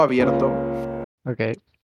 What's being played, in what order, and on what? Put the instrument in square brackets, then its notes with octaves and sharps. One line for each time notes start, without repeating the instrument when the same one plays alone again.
[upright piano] C#2 C#3 A#3 C#4 F4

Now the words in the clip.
abierto Ok.